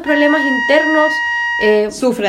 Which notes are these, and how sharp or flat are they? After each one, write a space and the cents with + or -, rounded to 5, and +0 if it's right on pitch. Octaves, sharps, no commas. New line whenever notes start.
A#5 +30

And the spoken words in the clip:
problemas internos. eh, sufre